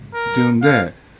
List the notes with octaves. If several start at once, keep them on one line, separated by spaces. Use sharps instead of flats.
A#4
F5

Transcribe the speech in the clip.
ていうんで